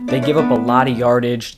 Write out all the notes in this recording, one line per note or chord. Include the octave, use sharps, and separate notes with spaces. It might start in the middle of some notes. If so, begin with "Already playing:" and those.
Already playing: B3
E3 D4 D5
C#4 C#5
B3 D4 B4
E2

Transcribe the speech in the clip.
They give up a lot of yardage.